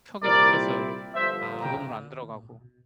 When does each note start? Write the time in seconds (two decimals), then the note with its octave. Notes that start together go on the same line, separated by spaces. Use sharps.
0.22 C2 A#2 G3 C4 E4 A#4 D5
1.15 G1 G2 D3 F3 C5 E5
1.60 G5 A#5